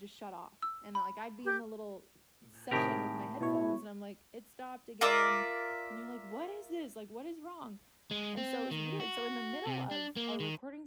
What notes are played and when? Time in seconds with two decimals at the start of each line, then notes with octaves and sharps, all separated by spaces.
0.62 E6
0.95 B5
1.45 G4
2.71 A2 C3 D#3 G4 G#4 A#4
3.41 B2 E4 C#5
5.01 F4 A#4 D5 E5
8.11 G#3
8.37 C4
8.71 D#3
9.00 F#4
9.67 C3
9.91 D4
10.16 A#3
10.40 D#3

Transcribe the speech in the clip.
just shut off. And like I'd be in the little Man. session with my headphones and I'm like, it stopped again. And they're like, what is this? Like, what is wrong? And so it was weird. So in the middle of our recording